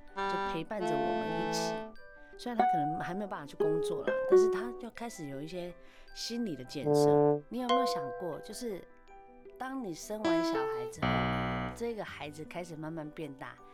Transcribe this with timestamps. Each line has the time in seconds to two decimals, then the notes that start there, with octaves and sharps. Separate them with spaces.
0.17 G3
0.80 A3 F4
1.28 E3
2.59 F#5
3.60 G#4
4.07 C5
4.32 F#4
6.85 D3
7.69 B4 F5 C6
10.25 E4
10.55 A4
11.02 B1